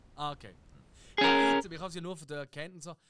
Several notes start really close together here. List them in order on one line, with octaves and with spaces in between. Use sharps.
G#4 C#4 A#4